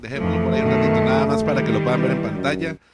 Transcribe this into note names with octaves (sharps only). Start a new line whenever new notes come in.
F2 E3 F3 A3
F#2 B2 D#3
D#3 G3
E3
F#2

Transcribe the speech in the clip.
Dejémoslo por ahí un ratito, nada más para que lo puedan ver en pantalla.